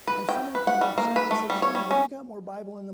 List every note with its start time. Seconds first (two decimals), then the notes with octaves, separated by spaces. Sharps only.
0.07 B4
0.29 G5
0.55 B4
0.67 F#5
0.81 G3
0.98 A#3
1.16 B4
1.31 A3
1.50 G3
1.62 C#5
1.75 G3
1.91 C#4